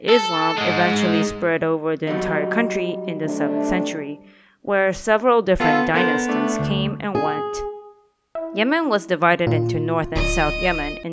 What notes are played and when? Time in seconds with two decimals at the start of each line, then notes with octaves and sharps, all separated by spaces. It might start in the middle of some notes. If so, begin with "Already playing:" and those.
0.09 A4
0.58 G#2 G#3
2.07 F#3 G3 D#4
3.24 C3 A3 D4
5.60 B3 F4 A4
5.94 D3 B3 A#4 C5
6.28 A3 D4
6.59 D2
7.15 G#4
8.35 E4
9.47 A#2 F4
10.16 D1 D#5